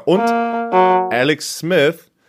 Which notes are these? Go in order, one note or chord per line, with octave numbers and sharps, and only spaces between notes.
A#3
F#3